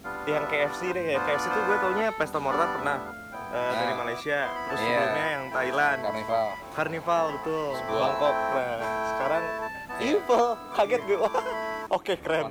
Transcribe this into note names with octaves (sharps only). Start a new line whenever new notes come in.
G3 B3 D4 F4 F5
E5
D5
C5
B3 D4 F4 C5
D5
C5
B4
A4
G3 B3 D4
D5
E5
F5
B3 E4 G5
B5
D6
B3 E4 C6
B5
A5
B5
A5
B5
A3 E4 G5
B5
B5
C6
B5
A3 C4 E4
A5
B5
A5
B5
A3 C4 E4 B5
D6
E6
G5
A3 E4 G5
B5
A5
A5
B3 E4 A5
B5
B5
D6
E6
D6
A3 E4 C6
D6
D6
C6
B5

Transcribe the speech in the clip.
yang KFC deh ya. KFC tuh gue taunya Pesta Mortar pernah eh, dari Malaysia. Terus Iya. sebelumnya yang Thailand. Karnival Carnival betul. Bangkok. Nah, sekarang Iya. Evil. Kaget gue. Wah. Oke, keren.